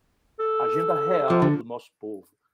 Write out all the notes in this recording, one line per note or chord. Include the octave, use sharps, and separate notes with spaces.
A4
F3
D3